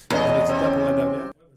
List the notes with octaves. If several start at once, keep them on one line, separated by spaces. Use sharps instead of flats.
E2 G#3 C#4 D#5
C3 C4 C#4